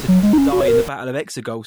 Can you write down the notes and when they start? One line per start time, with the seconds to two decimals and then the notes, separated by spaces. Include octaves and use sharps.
0.08 F#3
0.23 G#3
0.33 D#4
0.38 C#4
0.53 F#4
0.61 C#5
0.68 A#4